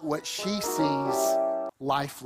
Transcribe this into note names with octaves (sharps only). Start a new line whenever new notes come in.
B4
G#3 E6
A#3 D#4 F#4
C#4 D6
G3 E4 G4 A5
G3